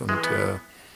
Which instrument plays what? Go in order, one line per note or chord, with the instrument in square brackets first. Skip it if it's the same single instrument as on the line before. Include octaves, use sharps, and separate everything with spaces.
[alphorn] E3 [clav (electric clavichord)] G#3
[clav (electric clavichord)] B3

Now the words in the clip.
Und äh,